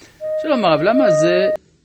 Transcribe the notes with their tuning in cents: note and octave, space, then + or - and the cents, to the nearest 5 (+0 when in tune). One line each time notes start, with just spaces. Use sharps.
D#5 -5
D#5 -5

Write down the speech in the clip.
שלום הרב, למה זה